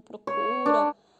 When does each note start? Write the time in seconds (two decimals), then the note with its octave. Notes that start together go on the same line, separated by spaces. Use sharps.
0.27 C#5
0.66 D4